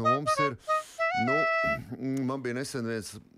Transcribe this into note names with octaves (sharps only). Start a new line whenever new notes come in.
D#5
D#5
C#5
D#5
E5
F#5
F#5
E5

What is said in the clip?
Nu, mums ir. Nu, man bija nesen viens